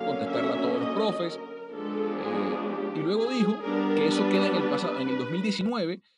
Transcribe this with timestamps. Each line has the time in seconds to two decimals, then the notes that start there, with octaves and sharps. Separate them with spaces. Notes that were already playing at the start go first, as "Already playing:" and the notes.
Already playing: D3 F#3 A#3 C#4 F5
0.29 E5
0.76 D#5
1.24 A#4
1.72 F3 G#3 B3 D4 A4
2.21 G#4
2.68 G4
3.16 G#4
3.64 G3 B3 D4 A#4
4.12 B4
4.60 B4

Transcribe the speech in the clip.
contestarle a todos los profes. y luego dijo que eso queda en el pasado, en el 2019